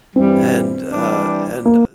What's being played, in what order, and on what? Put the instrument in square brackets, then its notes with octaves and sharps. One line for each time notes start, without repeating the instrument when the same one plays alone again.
[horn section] G2 E3 G3 [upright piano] C4
[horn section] E3 G3 D4
[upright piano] A#3